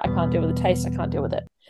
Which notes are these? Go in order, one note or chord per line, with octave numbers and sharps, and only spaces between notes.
E2 B2 G3 B3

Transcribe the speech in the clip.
I can't deal with the taste. I can't deal with it.